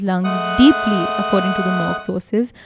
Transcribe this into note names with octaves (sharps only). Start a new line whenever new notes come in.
G#3 A3 F#5 D#6 F#6